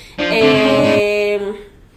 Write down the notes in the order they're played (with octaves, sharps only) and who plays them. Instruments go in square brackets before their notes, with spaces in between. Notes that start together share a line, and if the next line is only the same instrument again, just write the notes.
[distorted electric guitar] F3 [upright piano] D4
[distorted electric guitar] D3 [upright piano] C4
[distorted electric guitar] C#3
[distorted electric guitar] C3 [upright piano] C#4
[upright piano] D4
[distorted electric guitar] A2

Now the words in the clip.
Eh,